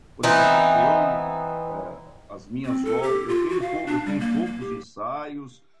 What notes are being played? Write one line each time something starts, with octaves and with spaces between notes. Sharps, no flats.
E3 B3 C4 D#4
C4
A4
G4
F4
F#4
F5
D4
G3
A#3
A#3
G4